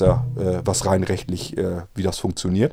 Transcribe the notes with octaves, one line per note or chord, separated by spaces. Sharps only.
B2 D#3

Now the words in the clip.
er, äh, was rein rechtlich, äh, wie das funktioniert.